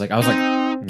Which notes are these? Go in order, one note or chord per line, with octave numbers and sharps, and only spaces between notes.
C4 D#4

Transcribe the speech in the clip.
Like I was like Hmm.